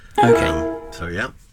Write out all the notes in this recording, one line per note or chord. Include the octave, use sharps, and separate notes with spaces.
G#4
F4
A#4
E4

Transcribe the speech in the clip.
Okay. Um, so yeah,